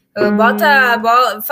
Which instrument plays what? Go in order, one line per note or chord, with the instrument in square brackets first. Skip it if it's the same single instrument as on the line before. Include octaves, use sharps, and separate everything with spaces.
[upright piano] G#3